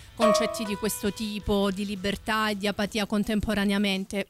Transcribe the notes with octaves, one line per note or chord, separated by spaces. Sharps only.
E4 D#5 C#6 D6
B4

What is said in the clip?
concetti di questo tipo, di libertà e di apatia contemporaneamente.